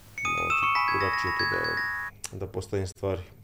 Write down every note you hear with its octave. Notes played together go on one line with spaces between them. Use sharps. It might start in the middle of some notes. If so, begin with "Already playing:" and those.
C#7
G#5 D#6 D#7
D#6 D#7
C#6 E6 E7
C#6 C#7
G#5 B5 B6
G#6
C#6 E6 A#6
A#6
B5 A#6
G#6
F#6
G#6
B5 A#6